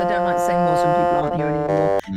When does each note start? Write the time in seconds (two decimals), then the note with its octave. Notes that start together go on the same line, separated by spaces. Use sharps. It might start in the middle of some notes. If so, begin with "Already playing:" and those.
Already playing: F3
1.22 D3
1.30 F3
1.38 D3
1.68 G2